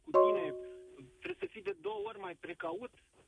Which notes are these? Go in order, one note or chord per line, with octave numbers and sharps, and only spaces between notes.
F#4 C#5 D#5 C6 C#6